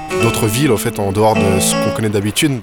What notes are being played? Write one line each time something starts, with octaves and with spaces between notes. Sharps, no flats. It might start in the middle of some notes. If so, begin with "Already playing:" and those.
Already playing: D#3
F#3 F#4
A3 A4
A2 E3 A3
C#4 C#5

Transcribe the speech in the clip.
d'autres villes en fait en dehors de ce qu'on connaît d'habitude.